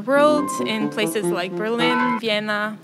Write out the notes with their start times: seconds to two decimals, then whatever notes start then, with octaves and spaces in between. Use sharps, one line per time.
0.16 E2
0.28 F2
0.38 G2 C5
0.59 B2
0.80 D3
1.02 E3
1.23 F3
1.51 F3
1.79 E3 A4
1.90 B4
2.00 C5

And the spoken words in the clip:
world in places like Berlin, Vienna,